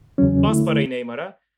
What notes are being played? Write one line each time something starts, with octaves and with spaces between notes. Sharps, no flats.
E2 C#3 F#3 C#4
D3 A3 E4